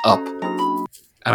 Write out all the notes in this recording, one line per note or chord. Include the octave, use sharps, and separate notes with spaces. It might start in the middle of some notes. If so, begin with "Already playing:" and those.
Already playing: A#5
C#4 F#4 A4
F#3 A#3 D4 F#4 A#5
B5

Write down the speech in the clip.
up and